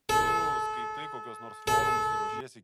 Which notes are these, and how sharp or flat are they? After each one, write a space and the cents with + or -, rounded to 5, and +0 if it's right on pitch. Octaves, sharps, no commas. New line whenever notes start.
A4 -30
A4 -30